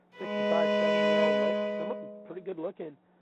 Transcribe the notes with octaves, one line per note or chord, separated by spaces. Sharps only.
G#3 B4